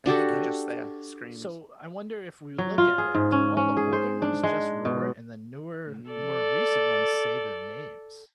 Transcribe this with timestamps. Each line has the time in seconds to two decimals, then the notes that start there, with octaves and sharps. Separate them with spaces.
0.06 D4 F#4 G4 A4
2.58 F#3
2.78 F4
2.98 G#4
3.15 G#2
3.32 C#4
3.57 C#4
3.77 G#4
3.93 C5
4.22 D4
4.43 G#3
4.85 B2
6.10 A4 D5